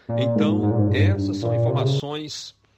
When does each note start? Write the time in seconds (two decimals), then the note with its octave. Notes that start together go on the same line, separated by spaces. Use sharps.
0.09 A#2
0.35 G#2
0.62 G#2
0.71 A#2
0.78 G#2
0.88 G2
1.42 A#2
1.68 C3
1.79 C#3